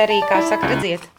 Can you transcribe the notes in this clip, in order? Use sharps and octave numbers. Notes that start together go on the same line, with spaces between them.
A5
D5
E4
B5
C#2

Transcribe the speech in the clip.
arī, kā saka, redziet,